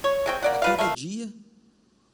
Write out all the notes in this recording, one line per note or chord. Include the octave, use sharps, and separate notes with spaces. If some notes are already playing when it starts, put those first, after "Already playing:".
C#5
G#3 C4 G5
A#3 D5 F#5
F4 B4 F5
A3 A#3 F5